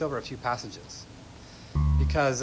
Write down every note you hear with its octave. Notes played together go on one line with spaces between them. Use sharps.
D2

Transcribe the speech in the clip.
over a few passages. Because